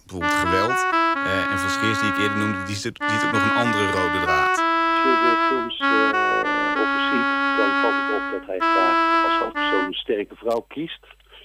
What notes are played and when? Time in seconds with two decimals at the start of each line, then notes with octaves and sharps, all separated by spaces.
0.22 D4
0.45 E4
0.69 F#4
0.92 E4
1.16 C#4
3.01 D4
3.33 C#4
3.64 D4
3.96 D4
4.26 F#4
4.58 E4
5.82 C#4
6.13 F#4
6.44 D4
6.75 C#4
8.62 E4
9.56 D4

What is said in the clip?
Bijvoorbeeld geweld. Uh, en Van Scheers, die ik eerder noemde, die ziet ook nog een andere rode draad. De films uh, overziet, dan valt het op dat hij graag als hoofdpersoon een sterke vrouw kiest.